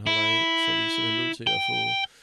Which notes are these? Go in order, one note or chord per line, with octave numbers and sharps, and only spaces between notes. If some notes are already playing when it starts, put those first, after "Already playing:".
E4
G5